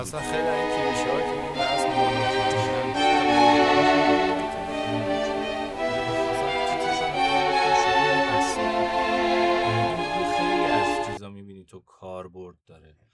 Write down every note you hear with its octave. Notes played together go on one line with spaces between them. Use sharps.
B3 D#4 G#4 D#5
D#5
C4 D#4 G4 F5
G5
D4 F#4 A4 G5
G#5
E5
A3 D4 G4
D#5
D5
D#5
B3 E4 G4 E5
F5
F#5
C#4 F#4 A4 G5
G#5
A5
A3 C4 F4 A5
A5
G#5
G#5
D4 F4 G#4 G#5
G#5
A5